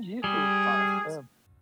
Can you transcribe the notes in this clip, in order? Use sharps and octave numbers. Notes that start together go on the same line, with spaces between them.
G3 G#4